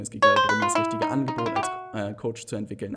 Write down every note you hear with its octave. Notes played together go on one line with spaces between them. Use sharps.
C#5
C5
B4
F4
E4
D#4
D#4
F4
E4
G4
F#4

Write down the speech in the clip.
Es ging darum, das richtige Angebot als äh, Coach zu entwickeln.